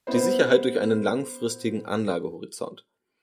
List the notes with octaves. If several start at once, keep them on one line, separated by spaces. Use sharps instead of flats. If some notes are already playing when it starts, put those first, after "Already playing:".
B3 E4 C5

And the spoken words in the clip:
Die Sicherheit durch einen langfristigen Anlagehorizont.